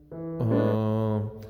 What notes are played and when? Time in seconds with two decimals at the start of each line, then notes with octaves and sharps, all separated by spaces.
0.11 E3
0.51 G#3 B3 D4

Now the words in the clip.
ah,